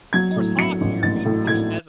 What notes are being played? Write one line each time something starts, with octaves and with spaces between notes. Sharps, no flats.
F#3 G#6
A2
F#3 C#7
A1
A1 A6
A2
A2 G#6